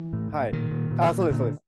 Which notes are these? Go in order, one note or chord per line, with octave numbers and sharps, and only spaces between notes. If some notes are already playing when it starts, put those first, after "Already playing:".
Already playing: E3
A2
A2
A#2 D#3
A#2
A#2
A#2
A#2 D3